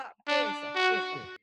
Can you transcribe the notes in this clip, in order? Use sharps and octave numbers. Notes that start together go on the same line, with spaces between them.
D4
F#4